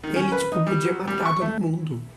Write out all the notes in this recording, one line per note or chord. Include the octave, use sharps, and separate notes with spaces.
D#3
C#4
B4
D#4
G3
F#3
G3
C#6
A3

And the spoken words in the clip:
Ele, tipo, podia matar todo mundo.